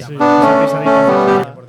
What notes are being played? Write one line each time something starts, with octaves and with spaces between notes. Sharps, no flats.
B3 D4
A3 C#4
A3 C#4
G3 B3
G4